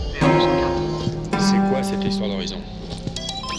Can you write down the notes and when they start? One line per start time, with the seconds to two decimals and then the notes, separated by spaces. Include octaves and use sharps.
0.21 D#3 C4 C#4 D#4 F4
1.33 G3